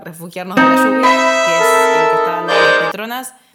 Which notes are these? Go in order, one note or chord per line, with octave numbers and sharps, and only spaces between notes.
C4 D#4 A#5
E5 B5
A4 A#4
G#3 A#4 C5 D5 G6